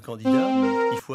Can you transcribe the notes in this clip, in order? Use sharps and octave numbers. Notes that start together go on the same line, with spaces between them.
C4
A#4